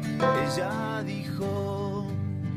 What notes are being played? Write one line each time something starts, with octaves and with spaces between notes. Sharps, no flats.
C4 E4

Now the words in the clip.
Ella dijo